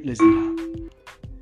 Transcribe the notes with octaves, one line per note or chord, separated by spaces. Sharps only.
E4